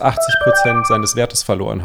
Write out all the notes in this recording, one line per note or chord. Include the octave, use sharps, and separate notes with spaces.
E5
G6
D5
G5
D6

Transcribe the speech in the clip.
80 Prozent seines Wertes verloren